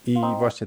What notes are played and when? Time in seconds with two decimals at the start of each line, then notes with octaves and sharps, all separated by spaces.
0.15 F4
0.23 C4 D#4